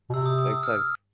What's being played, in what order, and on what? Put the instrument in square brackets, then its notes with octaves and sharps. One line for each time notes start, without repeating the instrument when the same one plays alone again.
[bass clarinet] B2
[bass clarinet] C3 [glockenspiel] E6
[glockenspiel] D#6
D#6
E6
F6
F6